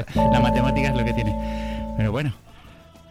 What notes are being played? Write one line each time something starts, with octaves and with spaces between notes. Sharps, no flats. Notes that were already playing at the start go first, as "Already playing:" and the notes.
A1 A3 C#5 D5 A5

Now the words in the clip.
la matemática es lo que tiene. Pero bueno,